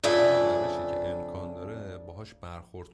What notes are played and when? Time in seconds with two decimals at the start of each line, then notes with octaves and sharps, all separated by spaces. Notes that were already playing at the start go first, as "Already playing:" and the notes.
0.03 F2 C#3 D4 E5 G#5